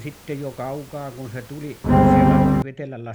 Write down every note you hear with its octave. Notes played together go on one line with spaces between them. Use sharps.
G1 C#2 G3 G#3 C4